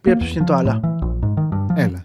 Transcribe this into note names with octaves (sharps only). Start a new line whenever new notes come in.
A#3
E2
F3
A2
E3
A#1
G#2
D#3
G2
F3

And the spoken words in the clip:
ναι. ποιος είναι το αλλά. Έλα.